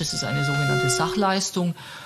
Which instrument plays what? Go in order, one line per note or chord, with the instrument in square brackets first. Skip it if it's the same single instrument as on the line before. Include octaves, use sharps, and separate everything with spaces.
[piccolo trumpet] F5
[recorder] F#4